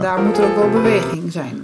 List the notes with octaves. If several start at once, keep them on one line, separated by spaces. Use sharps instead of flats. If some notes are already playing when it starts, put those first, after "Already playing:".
F3 A#4
A4
G#4
F3 A4
C3 A4
B4
C3 A#4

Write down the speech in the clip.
daar moet er ook wel beweging zijn.